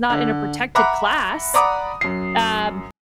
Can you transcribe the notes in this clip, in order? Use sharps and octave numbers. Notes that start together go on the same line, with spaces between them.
D3
E5 F#5 A#5 B5 D6 F#6
D5 F#5 A#5 B5 D6 D#6
F#2 C7